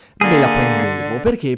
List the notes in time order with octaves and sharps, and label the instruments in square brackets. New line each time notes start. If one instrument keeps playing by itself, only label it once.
[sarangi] D3 [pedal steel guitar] A#3 G#4